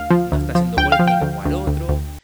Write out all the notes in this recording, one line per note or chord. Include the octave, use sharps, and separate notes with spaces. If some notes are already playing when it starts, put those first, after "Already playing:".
Already playing: D2 F5
F3
D2
F3
D2 G5
F5
F3
G5
D2
D2
D2
D2